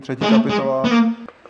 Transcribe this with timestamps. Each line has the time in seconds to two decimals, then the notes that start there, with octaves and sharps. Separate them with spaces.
0.22 G#3
0.29 A3
0.50 G#3
0.84 B3
0.91 A#3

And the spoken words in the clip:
třetí kapitola,